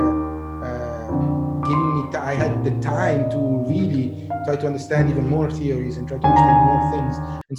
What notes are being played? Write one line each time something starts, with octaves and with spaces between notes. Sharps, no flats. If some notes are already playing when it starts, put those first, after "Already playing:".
Already playing: D#2 D#3 D6
F2 D3
D6
C6
C2 A#2
D5
D#5
G2 D#3
F5
D#2 D#3
D#2 D3 G#5
A#5
G#5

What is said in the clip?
uh, uh, giving me. T- I had the time to really try to understand even more theories and try to understand more things. And